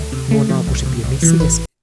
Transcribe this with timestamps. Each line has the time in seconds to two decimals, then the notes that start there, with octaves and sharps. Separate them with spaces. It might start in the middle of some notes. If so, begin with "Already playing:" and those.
Already playing: D2 A4
0.12 C3
0.31 A3
0.49 F3
0.67 C2
0.85 C3
1.04 C2
1.22 E3
1.40 A1 B4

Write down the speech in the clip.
Nonākuši pie misijas,